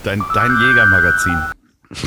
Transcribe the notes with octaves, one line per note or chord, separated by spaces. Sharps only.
D6
E6
F#6
G6
G6
F#6
F#6
F#6
E6
G5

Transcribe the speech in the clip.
Dein, dein Jägermagazin.